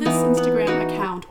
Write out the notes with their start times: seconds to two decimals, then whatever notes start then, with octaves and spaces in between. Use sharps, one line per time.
0.05 E3 B3 D#4
0.37 B3
0.67 E3 D#4 F#4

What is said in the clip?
this Instagram account